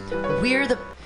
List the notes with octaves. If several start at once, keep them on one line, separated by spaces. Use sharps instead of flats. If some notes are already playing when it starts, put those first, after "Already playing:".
Already playing: G2
E3 G3 B4
C#5
B4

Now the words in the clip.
we're the,